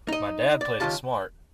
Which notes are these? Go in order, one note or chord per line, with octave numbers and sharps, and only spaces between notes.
D#4 D#5
D5
C#2 A#2 D#3 F4 G4 A5